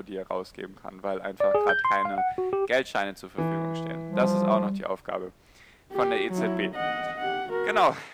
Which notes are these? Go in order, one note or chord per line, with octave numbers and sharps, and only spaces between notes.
D5
G#4
G6
C6
F5
F#5
F#4
G4
E3
F3 G3
G4
F#3 E4
D#5 F#5
G4 F#5
F#4 A#4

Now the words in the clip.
die er rausgeben kann, weil einfach gerade keine Geldscheine zur Verfügung stehen. Das ist auch noch die Aufgabe von der EZB. Genau,